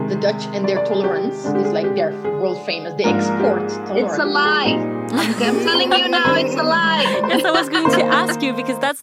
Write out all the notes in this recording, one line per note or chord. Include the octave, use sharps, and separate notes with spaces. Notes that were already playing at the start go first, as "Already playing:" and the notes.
Already playing: C3 D#3 G#3
D5
D5
G#4
G4
D3 G#3 D4
G4
G#4
G4
G#4
G#2 F3 A#3 D4 A#4
G4
G#4
G4
G#4
A#2 G3 C4 D#4
G#4
G4
G#4
C5
D#3 G3 D4 C5
C5
D5
C5
D#3 A#3 D#4 C5